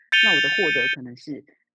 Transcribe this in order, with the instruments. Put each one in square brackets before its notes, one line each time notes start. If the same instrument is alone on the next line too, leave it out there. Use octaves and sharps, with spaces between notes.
[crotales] G6 A6 C#7 D#7 F7 G7